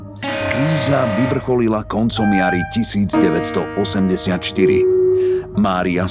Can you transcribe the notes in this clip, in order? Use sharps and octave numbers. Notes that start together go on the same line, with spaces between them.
C#4 D#4
G5
A#3 D#4
F#4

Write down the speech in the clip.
Kríza vyvrcholila koncom jary 1984. Mária